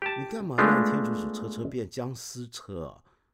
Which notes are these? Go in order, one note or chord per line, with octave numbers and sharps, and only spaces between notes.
G4 A5
G#3 A3 B3 D4 F4